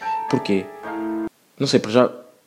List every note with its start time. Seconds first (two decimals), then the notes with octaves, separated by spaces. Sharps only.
0.01 A4 G5 A#5
0.28 G#4 D5 E5
0.83 A2 D#4 A#4 F5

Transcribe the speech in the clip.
Porquê? Não sei, para já.